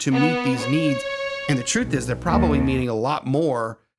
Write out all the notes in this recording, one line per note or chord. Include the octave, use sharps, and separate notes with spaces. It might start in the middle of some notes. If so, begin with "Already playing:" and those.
B3
C#5
B1
D#2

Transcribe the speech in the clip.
to meet these needs. And the truth is, they're probably meeting a lot more